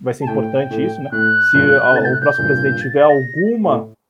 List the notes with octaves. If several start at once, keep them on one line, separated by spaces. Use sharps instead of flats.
A5
A2 G5
A2
A2 F#6
G2 A#2
D3
A2 C3 A6
G6
F#6
G6
G2 A#2
A6
A6
A#6
A2